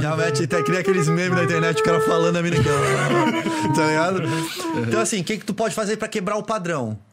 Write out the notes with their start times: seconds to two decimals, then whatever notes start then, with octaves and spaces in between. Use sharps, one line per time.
0.16 A4
0.50 G#4
0.84 G4
0.96 G#4
1.06 G#4
1.29 F#4
1.40 G4
1.52 G#4
1.62 A4
1.74 A4
2.53 A4
2.64 A4
2.75 G#4
2.86 G4
2.97 F#4
3.09 F4
3.20 D#4
3.32 E4
3.43 E4
3.54 D#4
4.22 E4
4.56 F#4
4.64 E4
4.73 D#4
4.90 F4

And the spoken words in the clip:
já mete, até cria aqueles memes da internet, o cara falando a mina aqui, ó. tá ligado? Então, assim, o que, que tu pode fazer pra quebrar o padrão?